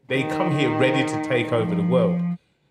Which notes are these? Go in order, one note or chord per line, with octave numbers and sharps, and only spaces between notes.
D#3
F3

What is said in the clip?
They come here ready to take over the world